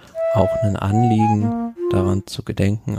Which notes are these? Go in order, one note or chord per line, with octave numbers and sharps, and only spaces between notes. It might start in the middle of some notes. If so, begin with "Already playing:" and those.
E5
F#5
G#5
A#3
F4